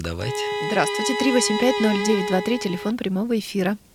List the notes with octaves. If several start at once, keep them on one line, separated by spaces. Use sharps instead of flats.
G#4 B5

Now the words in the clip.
Давайте. Здравствуйте, 385-0923, телефон прямого эфира.